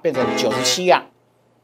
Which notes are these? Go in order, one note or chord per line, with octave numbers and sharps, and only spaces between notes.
A#2
B2 A3 C4 E4 G#4
B2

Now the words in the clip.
变成九十七呀？